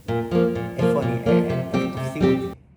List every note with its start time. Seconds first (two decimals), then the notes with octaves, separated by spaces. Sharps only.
0.08 A#2
0.31 F3 A#3
0.55 A#2
0.79 F3 A#3
1.02 A#2
1.26 F3 A#3
1.50 C3
1.73 G3 C4 G4
1.97 C3
2.20 G3 C4 G4